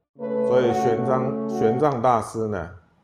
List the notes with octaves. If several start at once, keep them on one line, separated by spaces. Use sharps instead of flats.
C#3 A3 C#4 B4
F#4
F#4